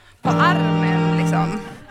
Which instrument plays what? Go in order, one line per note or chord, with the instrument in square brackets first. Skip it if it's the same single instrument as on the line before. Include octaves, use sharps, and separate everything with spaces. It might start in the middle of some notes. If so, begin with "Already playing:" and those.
[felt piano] G#2 D#3 E6 [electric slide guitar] E3 D4 D5 [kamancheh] G4 A#4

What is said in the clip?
på armen liksom,